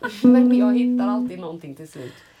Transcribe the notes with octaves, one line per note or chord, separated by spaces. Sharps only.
B3